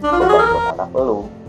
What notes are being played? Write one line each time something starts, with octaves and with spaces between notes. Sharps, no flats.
D4
F4
F#4
G#4
A#4